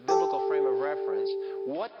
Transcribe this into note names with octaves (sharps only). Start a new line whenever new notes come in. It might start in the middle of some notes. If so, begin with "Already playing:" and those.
G4 A4